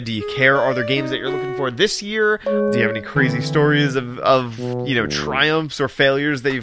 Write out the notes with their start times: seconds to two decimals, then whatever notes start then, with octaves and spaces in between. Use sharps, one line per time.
0.20 G#4
0.54 D5
0.96 D#4
1.26 F#4
2.46 G#3 C#5
3.16 D3 E3 C4
4.58 B2
4.98 D2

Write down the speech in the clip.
Do you care? Are there games that you're looking for this year? Do you have any crazy stories of, of you know triumphs or failures that you've